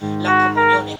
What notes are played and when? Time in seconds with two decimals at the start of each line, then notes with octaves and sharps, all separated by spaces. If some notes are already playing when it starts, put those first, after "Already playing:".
Already playing: G#2 D#3
0.27 F#4
0.56 A#4